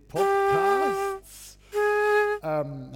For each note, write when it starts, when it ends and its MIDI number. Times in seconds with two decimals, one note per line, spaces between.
0.17 1.14 67
1.74 2.33 68